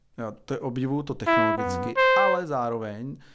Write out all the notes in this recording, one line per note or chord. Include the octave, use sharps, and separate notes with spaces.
E4
B3
C5